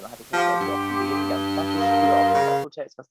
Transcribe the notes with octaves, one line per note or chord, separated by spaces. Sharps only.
F3 G4 F#5 C6
G2
A#4 F5 C6
C#3